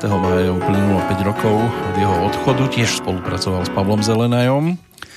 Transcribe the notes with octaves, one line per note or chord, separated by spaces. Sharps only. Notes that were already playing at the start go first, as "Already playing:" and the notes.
Already playing: G#2 E3
G#4 B4
F#2 D3 F#3 F#4 A4
C#2 C#3 E3 E4 G#4
D4 F#4
E4 G#4
C#2 B2 F#3 C#4 E4
E2 B2 F#3 F#4
G#4
F#4
D2 D3 F#3 G#4
F#4
G#4
F#4
E2 C#3 E3
G#4
D4 F#4
C#2 C#3 F#3 B3 D4
C#2 B2 F#3
D2 C#3 F#3
E2 C#3 F#3 B3
C#4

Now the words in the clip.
mája uplynulo 5 rokov od jeho odchodu, tiež spolupracoval s Pavlom Zelenajom,